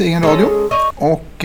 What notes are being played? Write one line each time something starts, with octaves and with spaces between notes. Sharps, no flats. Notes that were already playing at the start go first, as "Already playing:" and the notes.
G#3 C#4 A4
G#4
D#5 C#6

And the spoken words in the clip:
egen radio. Och